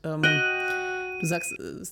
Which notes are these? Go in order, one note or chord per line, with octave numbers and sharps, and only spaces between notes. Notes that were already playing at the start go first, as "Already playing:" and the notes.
F#4 D#5 G5 F#6 D#7